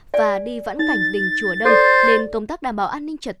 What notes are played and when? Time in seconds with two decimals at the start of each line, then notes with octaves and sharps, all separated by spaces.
0.14 D5 G#5
0.79 D#4 A6
1.65 A4 C5 D5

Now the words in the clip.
và đi vãn cảnh đình chùa đông nên công tác đảm bảo an ninh trật